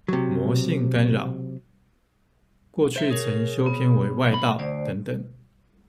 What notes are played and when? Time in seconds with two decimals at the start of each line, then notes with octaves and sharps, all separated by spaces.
0.08 C3 F#3
2.96 C5 E5
3.11 G#4 A#4 C#5
3.66 B3
4.31 G2 B5
4.59 D2 C5 D5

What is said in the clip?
魔性干扰、过去曾修偏为外道等等。